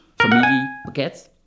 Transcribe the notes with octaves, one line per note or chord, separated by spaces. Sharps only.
A#4
F#5
G#5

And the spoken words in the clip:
familiepakket.